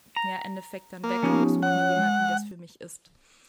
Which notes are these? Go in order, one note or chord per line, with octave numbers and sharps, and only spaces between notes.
A#5
A#3
F3 B3 C#4 D#4 G4
C#5 F#5
G#3